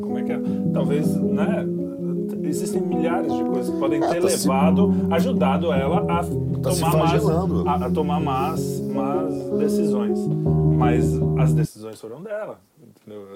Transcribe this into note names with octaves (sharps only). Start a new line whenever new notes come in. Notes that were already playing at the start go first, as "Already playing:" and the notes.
Already playing: G#3
B3
B3
G2
E3
B3
G2
G#3
F3
F3
C#4
F3
G#3
F3
G#3
F#3
B3
E4
B3
F#3
E4
E4
E4
G3
F#2
F#2
G3
F#2
F#2
F#2
F#2
E2
E2
E2
C3
E2
E2
D#3
E2
F2
F2
F#3
F2
F2
C#3
F#3
C#3
G#3
C#4
F#4
C#4
G#3
G#3
G#3
F#4
D#3
D#2
D#3
D#2
D#2
D#2
D#3